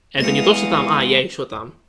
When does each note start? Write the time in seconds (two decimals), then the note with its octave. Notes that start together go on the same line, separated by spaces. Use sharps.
0.20 E2 G#3 B3 D#5 F5 D#6 A#6 C#7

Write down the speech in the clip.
Это Ну не да. то, что там, а, я еще там